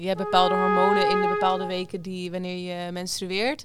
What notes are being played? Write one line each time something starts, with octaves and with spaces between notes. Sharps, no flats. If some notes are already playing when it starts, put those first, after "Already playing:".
G#4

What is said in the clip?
Je hebt bepaalde hormonen in de bepaalde weken die wanneer je menstrueert.